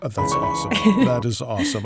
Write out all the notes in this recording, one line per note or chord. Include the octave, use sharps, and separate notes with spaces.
C#2 C#3 E3 B5
C#6
B5